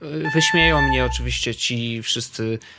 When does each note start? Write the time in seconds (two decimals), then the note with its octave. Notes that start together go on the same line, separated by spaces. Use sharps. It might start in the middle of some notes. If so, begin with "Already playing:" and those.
0.25 A5
0.61 B1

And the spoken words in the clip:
Wyśmieją mnie oczywiście ci wszyscy